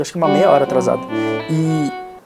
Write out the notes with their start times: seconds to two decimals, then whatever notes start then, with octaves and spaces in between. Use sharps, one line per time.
0.24 G3 F#4
0.67 F#3 C4
1.10 A2 D4
1.39 E4
1.67 F#4